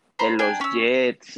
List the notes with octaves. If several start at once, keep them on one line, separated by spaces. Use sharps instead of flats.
C5 A#5 B5
D4 G5 G#5
C#4 E6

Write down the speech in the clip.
De los Jets.